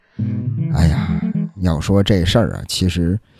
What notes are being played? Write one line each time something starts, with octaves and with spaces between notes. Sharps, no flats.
G#2 B2
A2 C#3
C#3 E3
B2 D3
C#3 E3
E3 G#3
E3 G#3
F#3 A3
E3 G#3